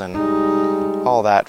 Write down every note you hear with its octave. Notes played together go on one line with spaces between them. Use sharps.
G3 G#3 D#4